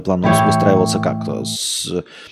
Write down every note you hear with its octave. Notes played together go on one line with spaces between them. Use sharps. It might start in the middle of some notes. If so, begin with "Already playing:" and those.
A2 E3 E4 G4 C#5